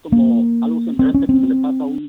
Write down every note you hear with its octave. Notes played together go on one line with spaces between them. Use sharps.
A#3
C4
C#4
C4